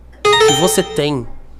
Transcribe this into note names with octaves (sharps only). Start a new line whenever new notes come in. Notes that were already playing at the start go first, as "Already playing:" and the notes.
G#4
A#5
A4
G5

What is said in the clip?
que você tem